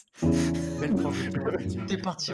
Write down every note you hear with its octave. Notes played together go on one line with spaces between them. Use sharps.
E2 C#3 E3 C#4 E4
F#2 F#3 E4
G#2 F#3 E4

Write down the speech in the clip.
belle transition, effectivement. T'es parti.